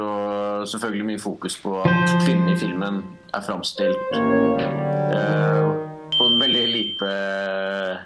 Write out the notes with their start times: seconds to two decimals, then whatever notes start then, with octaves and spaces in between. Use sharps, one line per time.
1.85 F3 C5
3.78 C5
4.11 A1 D#2 A#3 C#4 C#5
4.56 D3 F#3 G3
5.27 D#3
6.12 G7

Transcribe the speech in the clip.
Og selvfølgelig mye fokus på at kvinnen i filmen er framstilt eh, på en veldig lite